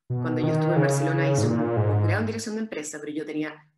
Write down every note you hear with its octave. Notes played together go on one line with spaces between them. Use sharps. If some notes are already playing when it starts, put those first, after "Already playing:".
B2
D#3
C#3
G#2
A#2
G#2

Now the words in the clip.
Cuando yo estuve en Barcelona hice un posgrado en dirección de empresa, pero yo tenía